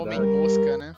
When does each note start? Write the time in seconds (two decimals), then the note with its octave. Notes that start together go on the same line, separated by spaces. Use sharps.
0.16 G3 A#4